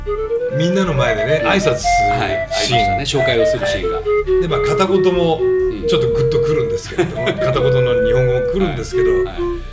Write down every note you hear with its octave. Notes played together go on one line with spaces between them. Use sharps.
G#4
A4
A#4
B4
C5
D5
C#5
E5
E5
D#5
D5
D#5
F5
E5
E5
F5
E5
D#5
D5
A4
G#4
F#4
G#4
F4
F#4
F#4
A#4
E5
D#5
B4
F#4
F4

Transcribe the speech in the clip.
みんなの前でね、うん挨拶するシーン、したね。紹介をするシーンが。でまあ片言もうんちょっとグッとくるんですけれども、 片言の日本語もくるんですけど、は